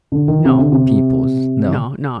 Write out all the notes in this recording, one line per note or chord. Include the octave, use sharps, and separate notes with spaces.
D3
D#3
C3
D3
C3